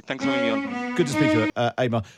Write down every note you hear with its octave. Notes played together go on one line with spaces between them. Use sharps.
C#4
B3
D#4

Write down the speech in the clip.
Thanks for having me on. Good to speak to you, uh, Amar.